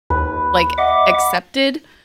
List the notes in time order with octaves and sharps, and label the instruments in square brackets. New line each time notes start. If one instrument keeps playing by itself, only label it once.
[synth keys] D#2 [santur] B4
[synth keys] D#5 [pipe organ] E5 F#5 D6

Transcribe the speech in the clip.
like accepted